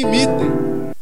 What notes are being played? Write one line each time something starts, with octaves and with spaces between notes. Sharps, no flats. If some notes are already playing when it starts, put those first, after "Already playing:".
D3 E4 A4 C5 E5 A5
C3
E3
D3 B3 E4 G4